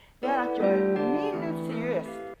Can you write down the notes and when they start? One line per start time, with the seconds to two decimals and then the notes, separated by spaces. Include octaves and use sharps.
0.23 B3 E4 A4 D5
0.60 G3 A3 D4 F4 C5
0.96 D3 G4 D5 G5
1.32 E3 A3 C4 E4
1.69 A3 C4 E4 A4
2.06 G4 B4 F5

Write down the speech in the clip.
det är att jag är minutiöst